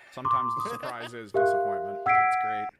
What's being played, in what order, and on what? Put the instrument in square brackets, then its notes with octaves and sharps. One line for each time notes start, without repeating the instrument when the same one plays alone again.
[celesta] A#5 C6 D6
D#6
G4 A#4 E5 F5 C6 F#6
F#5 E6 G#6 B6 C7 D7